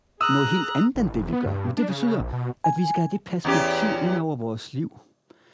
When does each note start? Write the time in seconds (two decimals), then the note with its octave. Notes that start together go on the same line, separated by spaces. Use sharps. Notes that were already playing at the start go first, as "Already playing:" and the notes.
0.21 G#4 A#5 D#6 E6 F#6
0.95 A1
1.14 F1
1.33 B3
1.46 G2
1.77 D4
1.89 C#3
2.20 A#1
2.33 B2
2.64 G#5
3.45 E2 C#4 G4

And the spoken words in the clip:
noget helt andet end det, vi gør. Men det betyder, at vi skal have det perspektiv ind over vores liv.